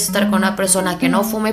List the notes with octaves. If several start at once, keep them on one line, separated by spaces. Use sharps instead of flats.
F#3
G#3
F#3
D#4
C4
A3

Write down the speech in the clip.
estar con una persona que no fume,